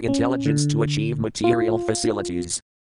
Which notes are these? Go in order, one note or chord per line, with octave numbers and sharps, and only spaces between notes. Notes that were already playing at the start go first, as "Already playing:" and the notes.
C#4
D3
F4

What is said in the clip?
intelligence to achieve material facilities.